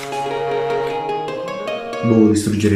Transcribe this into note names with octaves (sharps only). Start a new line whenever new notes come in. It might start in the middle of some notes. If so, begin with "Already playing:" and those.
Already playing: C#3
G#4
G#4
A#4
A#4
A#4
D#3 G#4
G#4
C5
D#3
F3
G3 C#5
G#3
A#3 D#5
C#5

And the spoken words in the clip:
boh, distruggere